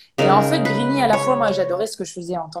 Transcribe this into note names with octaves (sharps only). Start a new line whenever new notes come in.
C#3 G#3 D#4 A#4
B4
C#5